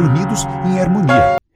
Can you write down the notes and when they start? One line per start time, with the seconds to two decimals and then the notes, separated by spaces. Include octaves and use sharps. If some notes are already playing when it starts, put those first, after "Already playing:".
Already playing: D#2 C#3 F#3
1.09 C#5 F5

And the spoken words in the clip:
unidos em harmonia.